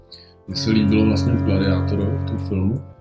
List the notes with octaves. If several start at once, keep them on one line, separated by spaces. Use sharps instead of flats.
F#2 C#3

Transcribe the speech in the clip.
Mně se líbilo vlastně v Gladiátorovi, v tom filmu,